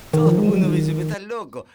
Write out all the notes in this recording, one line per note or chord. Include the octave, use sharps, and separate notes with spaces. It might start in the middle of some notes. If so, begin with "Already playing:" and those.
D#3
F3
G#3
F#3
D#3